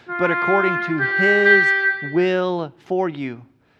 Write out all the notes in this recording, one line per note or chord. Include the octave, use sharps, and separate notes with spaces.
F4
G4
G4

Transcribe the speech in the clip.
but according to His will for you.